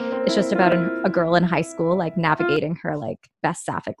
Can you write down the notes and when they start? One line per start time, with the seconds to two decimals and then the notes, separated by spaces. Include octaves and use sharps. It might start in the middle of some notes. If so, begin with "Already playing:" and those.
Already playing: A#3 C4
0.12 C4
0.29 E4
0.55 F4
0.64 E4
2.39 F4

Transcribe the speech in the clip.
It's just about an, a girl in high school like navigating her like best sapphic